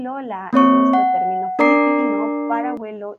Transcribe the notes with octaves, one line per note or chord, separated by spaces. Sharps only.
A#3 C4 C#5 C#6
F#5
D4 A#4 D5 A#5 D6 C7